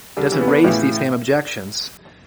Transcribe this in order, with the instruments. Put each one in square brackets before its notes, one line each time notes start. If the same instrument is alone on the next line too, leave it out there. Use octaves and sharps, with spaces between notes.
[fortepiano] D3 [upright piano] G3
[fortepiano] C#3 E3
[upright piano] B3
[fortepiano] D3
[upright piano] A2 [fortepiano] C#3 E3